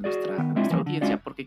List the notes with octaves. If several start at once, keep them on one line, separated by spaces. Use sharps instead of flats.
F#4 G#4 D5
D#3 B3
G#3 C4 D4 E4 F4
E3 F3 G3 A#3 C#4
D3
G#3 C#4 D4 F4 F#4 D5